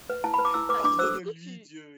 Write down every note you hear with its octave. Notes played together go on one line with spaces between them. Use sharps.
B4
E4 A5
B4 B5
D6
E4 E6
B4 D6
D4 D6
A4 C5 E6